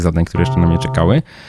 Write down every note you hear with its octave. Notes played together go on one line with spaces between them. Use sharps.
C3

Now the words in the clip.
zadań, które jeszcze na mnie czekały.